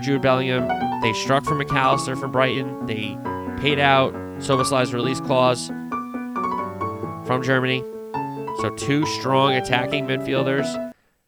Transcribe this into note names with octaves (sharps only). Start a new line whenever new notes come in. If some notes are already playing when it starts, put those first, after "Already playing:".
Already playing: B2 G5
F#3
F#3
E2 E5
F#5
B2 G5
A5
G3 B5
B2
D2 C#6
C#3 D6
D6
E3 C#6
C#3
A3
C#4
B2
C#4
F#2 B5
B3
F#2
F#2
F#2
C#3
C#6
C#3 D6
C#3
E3
B3
E3
B3
B3 D6
B3
F#3 D6
C#6
B5
G2 C#6
A2 C#6
E3
A3
A3
A3
A3
C#3 A5
A3
B5
A2 C#6
A2
A2 B5
G3
G3 G5
C#3
D5
G3 E5
C#3
E3 D5
B3 E5
E5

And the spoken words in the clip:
Jude Bellingham. They struck for Mac Allister from Brighton. They paid out Szoboszlai's release clause from Germany. So two strong attacking midfielders.